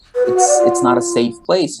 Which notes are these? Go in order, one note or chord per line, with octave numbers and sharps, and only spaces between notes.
B4
F#4
F#5
D5
F4